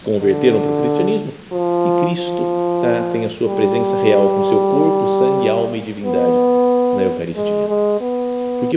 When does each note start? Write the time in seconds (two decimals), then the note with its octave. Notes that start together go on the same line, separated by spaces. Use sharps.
0.21 D3
1.51 F3
2.16 F3
3.46 G3
6.06 B3
7.35 G#3
7.68 G#3
8.01 B3